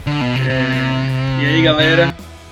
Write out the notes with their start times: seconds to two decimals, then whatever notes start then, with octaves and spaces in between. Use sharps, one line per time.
0.07 D3
0.21 B2
0.35 C3
0.50 C3
1.79 C#3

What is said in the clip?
É... E aí, galera?